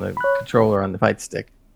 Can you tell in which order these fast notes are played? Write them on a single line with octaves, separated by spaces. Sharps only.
B5 F#6 C#5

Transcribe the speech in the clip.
the controller on the fight stick.